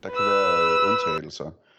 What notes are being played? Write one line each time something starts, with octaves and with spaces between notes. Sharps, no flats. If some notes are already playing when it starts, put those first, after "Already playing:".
B4 E6